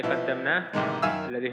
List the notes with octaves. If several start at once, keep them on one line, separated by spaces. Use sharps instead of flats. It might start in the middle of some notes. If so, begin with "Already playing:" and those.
B2 F3 E4
A1 C3 D#3 G#3
F#2 D#3 E5 F5 G#5 E6